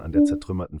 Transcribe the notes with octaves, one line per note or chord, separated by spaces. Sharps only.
D4